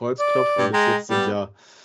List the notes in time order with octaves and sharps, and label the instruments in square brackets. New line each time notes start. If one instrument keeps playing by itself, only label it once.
[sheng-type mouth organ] D5
[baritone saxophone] G2
[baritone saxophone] G#3 [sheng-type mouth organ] G5 A#5
[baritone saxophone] G3 [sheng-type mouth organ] B3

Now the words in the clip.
Holz klopfen. Bis jetzt sind ja